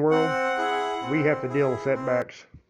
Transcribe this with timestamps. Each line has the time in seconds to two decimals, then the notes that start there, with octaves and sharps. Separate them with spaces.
0.11 C4 F#5
0.58 E4 G#4
1.02 C4
1.49 E4 G#4
1.94 C4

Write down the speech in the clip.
world, we have to deal with setbacks